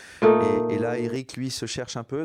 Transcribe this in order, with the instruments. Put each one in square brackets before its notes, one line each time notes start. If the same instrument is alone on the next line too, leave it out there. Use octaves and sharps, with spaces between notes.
[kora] A#2 A3 D#4